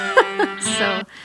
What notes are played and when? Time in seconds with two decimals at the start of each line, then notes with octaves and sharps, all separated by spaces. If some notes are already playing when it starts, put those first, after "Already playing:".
Already playing: G3
0.65 A3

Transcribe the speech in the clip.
so